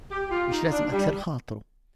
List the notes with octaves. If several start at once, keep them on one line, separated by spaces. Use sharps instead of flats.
G4
F4
D#4
D4
G3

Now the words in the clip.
مش لازم اكسر خاطره.